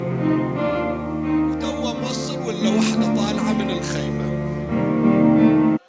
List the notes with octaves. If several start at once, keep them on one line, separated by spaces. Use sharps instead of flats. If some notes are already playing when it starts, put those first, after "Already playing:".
Already playing: D2 C3 F3
C4 D#4
D#2 D#3 D4 F4
C4 D#4
A#3 D4
D2 D3 F3 A3 C4
A3 C4
A#3 D4
D2 D3 F3 A3 C4
F2 C3 D#3 G3 A#3
G3 A#3
A3